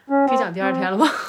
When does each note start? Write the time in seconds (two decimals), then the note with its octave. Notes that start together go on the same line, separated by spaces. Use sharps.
0.10 C#4
0.27 C4
0.62 C4